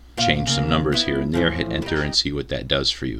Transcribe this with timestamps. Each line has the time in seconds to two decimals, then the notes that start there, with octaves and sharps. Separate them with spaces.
0.17 A#2 F5
0.47 C#3 A#3
0.92 B3 E4
1.34 A2 E3 F3
1.82 G3 D#4